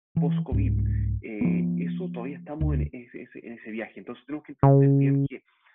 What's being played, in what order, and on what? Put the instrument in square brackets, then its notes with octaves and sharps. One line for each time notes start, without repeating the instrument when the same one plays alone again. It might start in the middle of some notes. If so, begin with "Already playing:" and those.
[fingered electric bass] E3
C2 G#2
F3 B3
D2
[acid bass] C#3